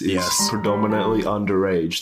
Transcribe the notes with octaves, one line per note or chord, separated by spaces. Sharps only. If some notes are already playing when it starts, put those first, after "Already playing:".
C6
B5
G3 A#5
A#5
G3
B5
F#3 A5